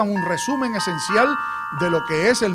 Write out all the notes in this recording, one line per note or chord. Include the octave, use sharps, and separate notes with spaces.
A#5 G#6 A6
C6
A5 D#6 G6 A#6 F#7
C#6 D6 F6 F#6 A6 E7
D#6
A#5 F6 G#6 F#7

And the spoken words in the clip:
un resumen esencial de lo que es el